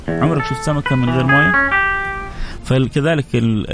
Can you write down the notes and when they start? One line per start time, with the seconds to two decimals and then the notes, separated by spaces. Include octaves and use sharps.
0.08 E2
0.40 A4
0.86 B4
1.07 E3
1.29 G#4
1.54 C#4
1.71 G4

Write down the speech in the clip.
عمرك شفت سمكة من غير موية؟ فكذلك